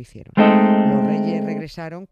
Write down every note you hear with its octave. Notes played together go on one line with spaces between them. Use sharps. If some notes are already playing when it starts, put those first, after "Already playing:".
G#3 A3 C4 D#4 A4 D#5